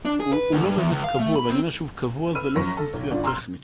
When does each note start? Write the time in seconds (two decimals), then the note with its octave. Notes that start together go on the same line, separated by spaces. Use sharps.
0.05 D4
0.20 G#4
0.33 B4
0.52 D2
0.65 G2
0.78 E2
0.92 C#2
1.04 F5
1.19 A3
1.35 B5
1.50 C4
2.35 B4 E6 F6 D#7
2.56 F#2 F3 C#6 A#6
2.77 A4
2.94 B1
3.10 G1 D4 F4
3.24 A#5 C6 E6 F6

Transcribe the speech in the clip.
הוא, הוא לא באמת קבוע, ואני אומר שוב, קבוע זה לא פונקציה טכנית